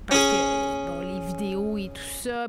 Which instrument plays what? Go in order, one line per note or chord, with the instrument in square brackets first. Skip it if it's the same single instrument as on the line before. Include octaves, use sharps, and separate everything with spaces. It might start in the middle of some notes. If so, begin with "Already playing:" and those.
[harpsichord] C#4 G#4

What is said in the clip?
parce que euh, bon, les vidéos et tout ça.